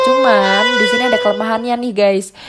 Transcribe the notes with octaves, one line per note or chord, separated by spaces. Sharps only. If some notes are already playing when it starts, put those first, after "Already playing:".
Already playing: C5
B4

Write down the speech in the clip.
Cuman di sini ada kelemahannya nih guys.